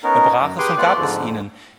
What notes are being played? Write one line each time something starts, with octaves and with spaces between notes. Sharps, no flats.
B3 C#4 D#4 A#4
F#2
G4 G#4 B4 G#5 C6 D6
A3 B3 F4 D5 F#5
F2 G#2 D3 F3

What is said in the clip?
Er brach es und gab es ihnen.